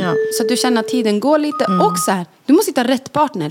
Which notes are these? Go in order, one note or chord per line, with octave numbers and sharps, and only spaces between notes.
A4
D#6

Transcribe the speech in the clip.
Ja. Så att du känner att tiden går lite. Och så här, du måste hitta rätt partner.